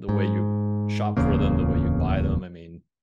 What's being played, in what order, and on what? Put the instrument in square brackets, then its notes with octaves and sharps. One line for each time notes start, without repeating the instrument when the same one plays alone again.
[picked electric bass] G#2
D1 E2 C#3 A#3